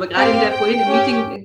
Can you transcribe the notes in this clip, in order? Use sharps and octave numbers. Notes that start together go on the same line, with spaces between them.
C4 G4 F5
G5
C#4 G4